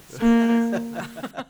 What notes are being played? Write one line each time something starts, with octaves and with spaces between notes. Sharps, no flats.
A#3